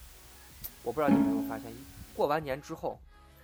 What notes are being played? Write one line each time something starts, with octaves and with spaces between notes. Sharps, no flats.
A3 C#4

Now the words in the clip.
我不知道你们有没有发现，过完年之后，